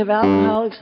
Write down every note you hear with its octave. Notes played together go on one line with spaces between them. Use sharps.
G2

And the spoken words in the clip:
of Alcoholics